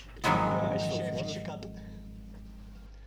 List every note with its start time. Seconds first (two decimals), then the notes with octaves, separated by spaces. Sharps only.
0.24 F2 G#2 D#3 F#3 G#3 B3